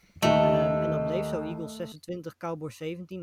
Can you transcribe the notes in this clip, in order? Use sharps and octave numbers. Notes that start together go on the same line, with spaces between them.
D#2 A3 G4 D#5 E5